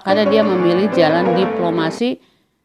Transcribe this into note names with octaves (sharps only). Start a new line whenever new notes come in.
A2 D4 D5
C#4 C#5
A3 D4 D5
E3
A2
C4 C#4 C5
A3 B3 B4
E3 A#3 A#4
G2 A3 A4
C4
G3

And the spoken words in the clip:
Karena dia memilih jalan diplomasi